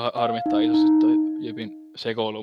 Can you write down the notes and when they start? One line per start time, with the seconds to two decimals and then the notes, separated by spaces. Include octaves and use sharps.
0.18 F5
0.46 D#4
0.74 D#4